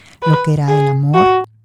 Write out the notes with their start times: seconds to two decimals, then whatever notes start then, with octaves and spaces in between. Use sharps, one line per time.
0.22 B4
0.68 G#4
1.14 F#4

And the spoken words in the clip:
lo que era el amor,